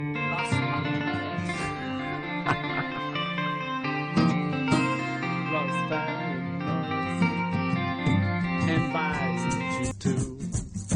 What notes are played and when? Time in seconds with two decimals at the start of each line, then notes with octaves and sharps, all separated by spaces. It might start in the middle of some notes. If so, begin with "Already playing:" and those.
Already playing: D3
0.15 A#3 C5
0.38 A#3 A#4
0.52 D4
0.61 D3 F4
0.85 D3 D4
1.01 D4
1.07 D3 F4
1.31 F3
1.49 F4
1.53 D3 G4
1.76 C4
1.99 D3 F4
2.23 F3 D4
2.45 D3 F4
2.64 D4
2.69 C4 F4
2.92 D3 C5
3.15 F3 D5
3.37 D3 C5
3.61 C4 C5
3.84 D3 G4
4.07 F3
4.30 D3
4.53 C4
4.68 A#4
4.76 A#3 C5
4.99 A#3 F4
5.23 F3 G4
5.45 F3 C5
5.68 A#3 C5
5.92 A#3 A#4
6.08 D4
6.14 F3 F4
6.38 F3
6.60 C4 G4
6.83 C4
6.91 G4
7.06 F3
7.22 A#4
7.29 F3
7.53 C4 G4
7.75 C4 F4
7.99 F3 D4
8.22 F3 F4
8.44 C4 G4
8.67 C4 G4
8.90 F3 A#4
9.13 F3 G4
9.37 C4 A#4
9.60 C4 C5